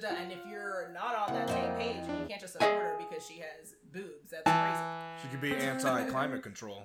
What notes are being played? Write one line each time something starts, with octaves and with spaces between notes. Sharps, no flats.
F4 F5 F#5
C#3 A#3 C4 E4 F#5
F2 D#4 E4 C5
E2 D4
G#4 B4 D#5 E5 G#5
E3 A5
C4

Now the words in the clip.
da. And if you're not on that same page, and you can't just support her because she has boobs, that's crazy. She could be anti-climate control.